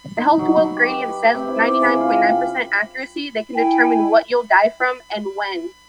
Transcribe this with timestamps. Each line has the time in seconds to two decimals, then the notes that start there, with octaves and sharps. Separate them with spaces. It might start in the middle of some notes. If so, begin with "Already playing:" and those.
0.17 D#4
0.39 F#3
0.56 B5
0.76 G4
0.90 B4
1.34 C3
1.48 E4
1.60 D6
1.82 C#3
2.01 F4
2.13 G5
3.55 E4 G5 G#5